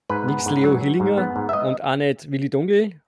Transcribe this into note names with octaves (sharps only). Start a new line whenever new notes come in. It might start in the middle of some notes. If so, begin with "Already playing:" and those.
G#2 B4
B3
G#2
F#3
F#3
G#2
B3
G#2
E5
D#5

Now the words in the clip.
Nix Leo Hillinger und auch nicht Willi Dunkel.